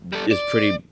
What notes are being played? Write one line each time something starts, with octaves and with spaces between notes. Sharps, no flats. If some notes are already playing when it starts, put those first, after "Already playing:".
G3 A4
D5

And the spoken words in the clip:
is pretty